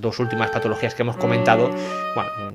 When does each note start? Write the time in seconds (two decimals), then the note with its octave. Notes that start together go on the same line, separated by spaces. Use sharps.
0.22 A4 G5
1.17 F#3 D4
1.88 D#5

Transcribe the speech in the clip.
dos últimas patologías que hemos comentado, bueno,